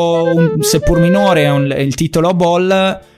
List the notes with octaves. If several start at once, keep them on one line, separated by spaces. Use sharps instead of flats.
E5
C5
B4
A4
G#4
A4
D5
C5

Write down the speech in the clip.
un, seppur minore, un, il titolo a ball